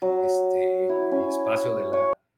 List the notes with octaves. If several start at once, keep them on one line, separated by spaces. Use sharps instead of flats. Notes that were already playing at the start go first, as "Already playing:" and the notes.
F#3
E4
C#4
C#5